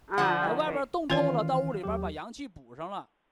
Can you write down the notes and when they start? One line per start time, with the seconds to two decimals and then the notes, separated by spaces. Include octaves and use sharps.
0.18 D3 F3 F#5
1.10 D#3 E3 C#4 F4 C#5 D5
1.83 D#2 F#3 G4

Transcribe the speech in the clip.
嗯哎，嗯，外边冻透了，到屋里边把阳气补上了，